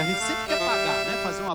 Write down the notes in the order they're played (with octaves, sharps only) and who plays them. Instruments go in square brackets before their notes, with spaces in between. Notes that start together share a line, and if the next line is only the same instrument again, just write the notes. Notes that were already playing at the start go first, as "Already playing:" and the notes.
Already playing: [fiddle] F5
[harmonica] G3
A3
[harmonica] G3 [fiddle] E5
[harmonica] F3
G3
G3